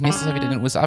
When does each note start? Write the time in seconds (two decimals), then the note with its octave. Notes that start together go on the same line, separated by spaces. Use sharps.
0.04 D3
0.10 G3
0.16 C#4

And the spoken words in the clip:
nächstes Jahr wieder in den USA